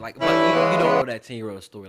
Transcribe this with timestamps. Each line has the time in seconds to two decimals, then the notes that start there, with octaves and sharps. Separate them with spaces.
0.20 G2 E3 A3 C#4 E4
0.52 C#3 E3 G#3 B3
0.82 C#3 E3 G#3 B3